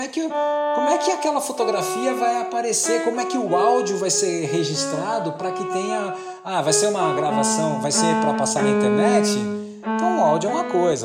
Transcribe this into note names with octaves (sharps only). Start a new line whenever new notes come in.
D4
F#4
E4
F#4
G#4
G#4
G#4
C#4
D4
F#4
G#4
F#4
A3
A3
G#3
A3
B3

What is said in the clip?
é que como é que aquela fotografia vai aparecer? Como é que o áudio vai ser registrado para que tenha. Ah, vai ser uma gravação, vai ser para passar na internet? Então o áudio é uma coisa,